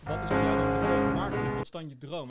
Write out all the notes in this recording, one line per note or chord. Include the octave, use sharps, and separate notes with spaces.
G#1
G#2 F3 G#3 C#4
G#1
G#2 F3 G#3 C#4
C2
B2 G#3 B3